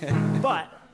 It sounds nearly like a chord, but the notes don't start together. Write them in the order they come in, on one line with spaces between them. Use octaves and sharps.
A#2 D#3 G#3